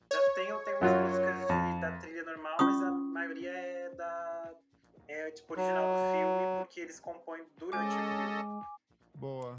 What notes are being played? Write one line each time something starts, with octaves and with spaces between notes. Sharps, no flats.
C#5
F#2 F#3 F4
F2
C#4 F4 C#6 D#6
F#3
G#3 C#4 A4 D#5 G#5 D6